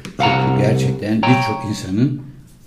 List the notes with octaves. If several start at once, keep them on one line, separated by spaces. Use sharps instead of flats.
C2 F5 F#5 A#5
C#5 G5 A#5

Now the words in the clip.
Çünkü gerçekten birçok insanın